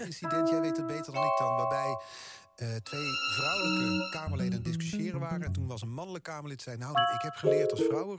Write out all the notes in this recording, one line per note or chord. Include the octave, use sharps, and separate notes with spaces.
E4
C#5 E5 G5 C6 C#6
E6 F6
F#3 D#4
F#2
F#3
E3
G#3
C#3
F3
F#2
F5 C#6 E6 G#6 F#7
F#4 G#4 A4 C5 D#5
E4 A4 A#4